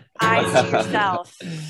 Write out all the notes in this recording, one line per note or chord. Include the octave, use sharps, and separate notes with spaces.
A2 F3 F#3 C#4 A#4 E5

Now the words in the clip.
eyes to yourself.